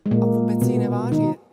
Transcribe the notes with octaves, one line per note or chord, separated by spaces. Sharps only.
G#3
A#2 A#3
B2 B3
D#3 D#4